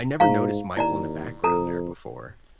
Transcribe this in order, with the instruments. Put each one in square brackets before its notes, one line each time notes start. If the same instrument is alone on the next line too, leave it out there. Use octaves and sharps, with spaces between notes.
[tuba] G#2 [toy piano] F5 A#5 C#6
[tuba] D#2 [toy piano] E4 D5 A#5
[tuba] F2 [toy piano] A4 A#5